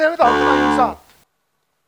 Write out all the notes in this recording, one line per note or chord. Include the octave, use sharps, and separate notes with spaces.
D2